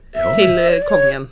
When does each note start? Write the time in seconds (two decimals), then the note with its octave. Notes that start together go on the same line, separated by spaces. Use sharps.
0.15 E5
0.69 C#5
0.82 D5
0.89 C#5